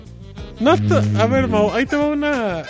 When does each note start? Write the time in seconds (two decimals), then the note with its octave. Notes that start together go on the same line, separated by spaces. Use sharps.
0.65 G#2
1.26 F#2